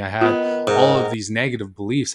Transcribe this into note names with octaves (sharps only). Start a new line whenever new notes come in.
D#3 B3 F4
G#2 C3 A#4 D#5 F#5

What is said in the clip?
I had all of these negative beliefs.